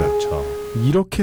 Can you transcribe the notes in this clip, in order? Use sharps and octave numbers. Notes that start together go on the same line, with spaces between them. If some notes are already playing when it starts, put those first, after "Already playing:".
Already playing: G#4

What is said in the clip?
그렇죠. 이렇게